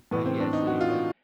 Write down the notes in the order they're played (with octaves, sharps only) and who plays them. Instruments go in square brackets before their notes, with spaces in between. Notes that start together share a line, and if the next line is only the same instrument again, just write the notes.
[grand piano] A2 E3 B3
C4
D4
D#4
F#4
F4